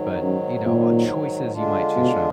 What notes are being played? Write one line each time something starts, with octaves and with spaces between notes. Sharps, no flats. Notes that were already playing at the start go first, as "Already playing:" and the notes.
Already playing: G#2 D#3 F#3
F#2
A#2
D3 G#3 D4 F4
B2